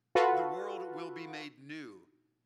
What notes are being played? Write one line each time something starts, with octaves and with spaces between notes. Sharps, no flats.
F4 F#4 A4 B4